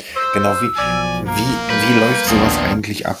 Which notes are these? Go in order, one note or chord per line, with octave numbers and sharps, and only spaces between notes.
C5 E6
B1 F3 D5 G#5
A#3 A#5
G3 B4 G6
A#1 D#2 B3 C4 D4 D#6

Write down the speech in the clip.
Genau, wie, wie, wie läuft sowas eigentlich ab?